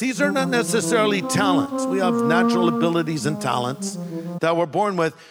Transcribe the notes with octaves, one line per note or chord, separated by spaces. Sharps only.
F3
G3
F3
E3
F3
E3
C4
C#4
C4
C#4
C4
A#3
G#3
G3
F3
E3
F3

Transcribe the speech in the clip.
These are not necessarily talents. We have natural abilities and talents that we're born with.